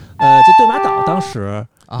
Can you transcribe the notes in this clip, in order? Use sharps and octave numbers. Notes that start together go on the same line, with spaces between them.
A5
G4